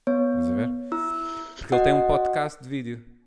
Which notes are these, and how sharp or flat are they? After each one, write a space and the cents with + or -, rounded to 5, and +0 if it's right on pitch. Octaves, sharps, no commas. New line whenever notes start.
B3 -10 C#5 +5
E4 +0 E6 -15
F#4 +0 D#5 +0 F#5 +0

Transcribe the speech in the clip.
Estás a ver? Porque ele tem um podcast de vídeo.